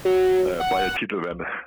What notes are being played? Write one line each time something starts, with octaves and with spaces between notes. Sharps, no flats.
F#3
F#5